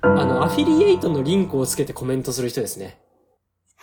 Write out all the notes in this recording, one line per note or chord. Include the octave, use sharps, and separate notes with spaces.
F#1 G2 B4 F6